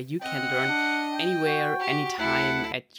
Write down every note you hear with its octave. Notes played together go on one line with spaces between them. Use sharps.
C4 D#5 F#5
D4
G5
F#4
G4
D2 E4 A4 F#5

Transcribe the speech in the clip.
you can learn anywhere, anytime at